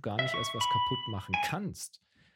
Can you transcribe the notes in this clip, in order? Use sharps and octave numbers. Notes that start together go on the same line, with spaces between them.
E5
C#6
B5
G#5